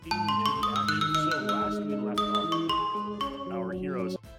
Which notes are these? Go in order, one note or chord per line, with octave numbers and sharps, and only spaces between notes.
G#2 A5
C6
A3
C#6
G#2 D#6
E6
D#3 F#6
E6
D#4 E6
F#6
G#3
E6
G#3
D#4
G#3 D#6
D#6
E3
C#6
G#4 C6
G#3
C#4 C#6
F#3
F#3
C#4